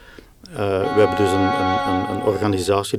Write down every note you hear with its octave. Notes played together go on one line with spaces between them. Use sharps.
C#4 F#5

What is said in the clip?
Uh, we hebben dus een, een, een, een organisatie